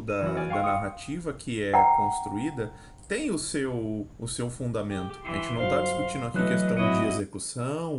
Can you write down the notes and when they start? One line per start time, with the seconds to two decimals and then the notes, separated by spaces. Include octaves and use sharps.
0.08 D#7 E7
0.21 E3 F#4
0.37 D5 G#5 F6
0.50 F5 G5 C6 C#6
0.64 D#6 C#7
1.74 F#5 G5 A#5
4.90 G4
5.24 E3 C6
5.60 G1 F#3 C5 F5
6.34 E3 F#3 A3 B4 D#5 F#6
6.77 G#1 E4 F#4 C#5 D#5 C#7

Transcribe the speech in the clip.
da, da narrativa que é construída tem o seu, o seu fundamento. A gente não está discutindo aqui questão de execução